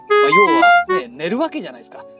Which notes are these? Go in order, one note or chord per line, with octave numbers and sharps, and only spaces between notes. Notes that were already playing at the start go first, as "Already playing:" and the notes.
G#4
C6
E4
F5
F#4